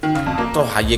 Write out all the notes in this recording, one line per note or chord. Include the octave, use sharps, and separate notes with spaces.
D#3
C#3
F2
A#3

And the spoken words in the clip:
todos allí